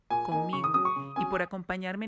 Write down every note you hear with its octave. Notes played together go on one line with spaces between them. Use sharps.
A#2 G#5
A#3 D#4 G#5
C#3 C#6
D#6
F#3 C#4 D#6
C#6
C#3
F#3 C#4 G#5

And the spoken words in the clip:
conmigo y por acompañarme